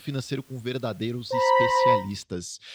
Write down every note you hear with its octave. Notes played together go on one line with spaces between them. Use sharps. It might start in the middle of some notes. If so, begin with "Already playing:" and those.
C5 A#5 B5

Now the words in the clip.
financeiro com verdadeiros especialistas.